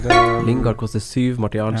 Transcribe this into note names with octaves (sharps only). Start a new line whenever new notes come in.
F4 C#6 B6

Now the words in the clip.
Um, Lingard koster syv, Martial Ja.